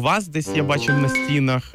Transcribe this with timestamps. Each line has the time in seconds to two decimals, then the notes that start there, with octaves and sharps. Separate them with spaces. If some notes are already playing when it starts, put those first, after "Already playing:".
0.46 G2
0.73 A#2
0.88 C4 G6
1.15 C#7